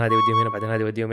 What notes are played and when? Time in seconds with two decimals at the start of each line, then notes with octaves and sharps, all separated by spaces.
0.10 C#6
0.32 C#6